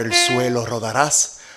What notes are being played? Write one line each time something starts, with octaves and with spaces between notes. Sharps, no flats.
F4